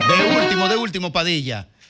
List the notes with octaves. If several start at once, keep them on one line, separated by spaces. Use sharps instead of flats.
D#5
C#5
D#4
D#4
F#4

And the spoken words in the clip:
De último, de último, Padilla.